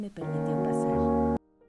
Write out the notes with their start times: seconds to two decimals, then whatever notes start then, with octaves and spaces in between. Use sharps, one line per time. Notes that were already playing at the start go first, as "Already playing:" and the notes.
0.21 D#3 A#3 C#4
0.57 F#3
0.92 D#2